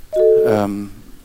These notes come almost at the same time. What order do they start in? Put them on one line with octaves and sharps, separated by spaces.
D#5 F#4 A4